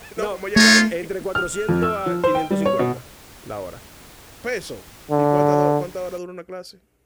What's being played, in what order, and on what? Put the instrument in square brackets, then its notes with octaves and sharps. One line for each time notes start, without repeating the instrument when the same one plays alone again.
[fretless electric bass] A3 [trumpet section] D#4 F4 C#5
[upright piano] F6
F2
E6
F3
C5
G5
G3
C#5
B2
[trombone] D3